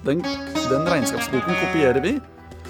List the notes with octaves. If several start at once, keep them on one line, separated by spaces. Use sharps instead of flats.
C#4
D#4
C#4
C#4
A#3
G#3
F#3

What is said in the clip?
Den, den regnskapsboken kopierer vi.